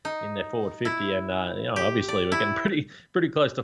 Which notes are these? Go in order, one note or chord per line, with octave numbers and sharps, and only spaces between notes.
D#4
E4
G4
D5
E4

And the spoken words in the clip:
in their forward 50 and uh, you know obviously we're getting pretty pretty close to